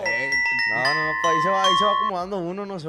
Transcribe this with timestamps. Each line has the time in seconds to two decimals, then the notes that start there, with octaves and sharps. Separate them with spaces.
0.06 A#5 B6
0.32 B6
0.46 A#5
0.59 A#6
0.85 C6 A6
1.24 C6
1.64 C#6